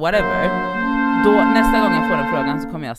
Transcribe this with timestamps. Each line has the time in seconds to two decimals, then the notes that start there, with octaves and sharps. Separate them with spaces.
0.12 A#1 F#3 A#3 C5 E5
0.79 A#3 C#4 A4 F5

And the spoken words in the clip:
whatever, då nästa gång jag får den frågan så kommer jag